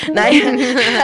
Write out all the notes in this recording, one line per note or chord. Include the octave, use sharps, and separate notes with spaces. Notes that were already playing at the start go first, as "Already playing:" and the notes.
D#4
F#4
D5
D4
G#4